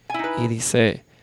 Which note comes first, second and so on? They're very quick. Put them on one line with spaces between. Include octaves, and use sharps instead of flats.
G#5 E4 D#4 B4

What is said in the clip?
Y dice,